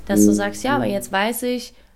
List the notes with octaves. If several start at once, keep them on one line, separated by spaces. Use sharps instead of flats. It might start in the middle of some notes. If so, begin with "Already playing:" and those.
G#2
B2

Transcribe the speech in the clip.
dass du sagst, ja, aber jetzt weiß ich,